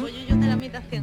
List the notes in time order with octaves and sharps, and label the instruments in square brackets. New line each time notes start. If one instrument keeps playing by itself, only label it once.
[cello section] A2 [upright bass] D3